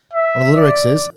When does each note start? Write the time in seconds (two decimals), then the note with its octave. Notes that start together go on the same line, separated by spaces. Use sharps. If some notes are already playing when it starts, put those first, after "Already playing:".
0.13 E5
0.56 D5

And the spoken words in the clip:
one of the lyrics is